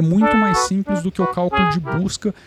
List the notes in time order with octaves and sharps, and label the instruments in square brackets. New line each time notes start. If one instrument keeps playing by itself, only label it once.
[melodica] D4 [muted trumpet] A4
[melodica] F#4 B4
D4
F#4 B4
[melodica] C#4 [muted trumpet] G#4
[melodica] E4 G4 A#4